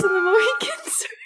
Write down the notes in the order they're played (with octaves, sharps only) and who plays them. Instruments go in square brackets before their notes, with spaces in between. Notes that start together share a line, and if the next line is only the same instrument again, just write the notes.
[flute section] G#5 D6 F6